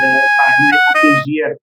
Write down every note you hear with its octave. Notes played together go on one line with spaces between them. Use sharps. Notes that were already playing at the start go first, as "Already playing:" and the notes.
Already playing: G#5
F#5
D#5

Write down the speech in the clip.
para atingir